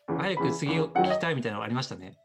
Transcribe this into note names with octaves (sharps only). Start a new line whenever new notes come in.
E2 C#3 E3
E2 C#3 E3 B5
E2 C#3 E3
F#2 D#3 F#3 F#5
C#5
D#5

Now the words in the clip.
早く次を聞きたいみたいなのがありましたね。